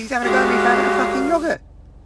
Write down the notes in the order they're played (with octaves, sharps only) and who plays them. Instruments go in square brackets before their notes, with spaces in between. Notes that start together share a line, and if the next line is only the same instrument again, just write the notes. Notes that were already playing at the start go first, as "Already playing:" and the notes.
[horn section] F#2 A#2 F5 [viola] G#3 G4 [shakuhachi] F#4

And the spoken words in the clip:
He's having a go at me for having a fucking yogurt.